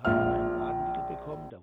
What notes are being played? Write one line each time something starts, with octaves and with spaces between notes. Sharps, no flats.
A#1 F4 E5 F6